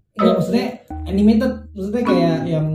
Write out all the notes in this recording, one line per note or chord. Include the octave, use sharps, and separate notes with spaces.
A#4 B4 C#5 D#5 D#6 E6
D#2
B3 C#4 F#4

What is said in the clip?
Enggak maksudnya animated. Maksudnya kayak yang